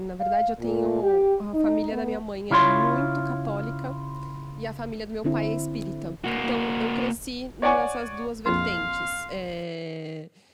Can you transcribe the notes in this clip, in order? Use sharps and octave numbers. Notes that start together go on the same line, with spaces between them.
F5
A#2
G4
D#4
B3
C#3 E4 F4 C#5 C6
D3 C4 E4
A#3 F#4
C#5 D5 F#5 G#5 C#6
A#1 F2 F5 C6